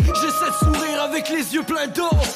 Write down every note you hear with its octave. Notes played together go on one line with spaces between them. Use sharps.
D5 D#5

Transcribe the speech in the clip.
J'essaie de sourire avec les yeux pleins d'eau.